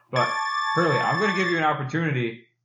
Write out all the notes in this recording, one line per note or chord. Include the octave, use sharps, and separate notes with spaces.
A5 C#6 D6 G#6 A6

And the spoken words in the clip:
But Hurley, I'm going to give you an opportunity